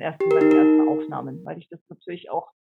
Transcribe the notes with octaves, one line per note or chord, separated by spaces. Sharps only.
G4
A#4
D#4
A#4